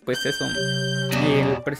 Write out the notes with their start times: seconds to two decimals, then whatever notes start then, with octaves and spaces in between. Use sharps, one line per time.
0.14 G6
0.56 C3 F#3
1.13 E2 B2 D5